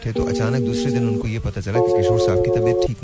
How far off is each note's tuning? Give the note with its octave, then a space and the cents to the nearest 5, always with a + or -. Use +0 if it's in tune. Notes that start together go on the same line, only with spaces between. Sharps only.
A#3 +40 G4 +25
F4 +45 A4 +0 C#5 -30